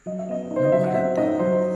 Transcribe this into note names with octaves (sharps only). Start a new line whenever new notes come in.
F#3 D#5
E5
B3 D#5
D#4
C5
D#5
F#3 E5
F#5
C4 E5
D#4 D#5
F#3 C5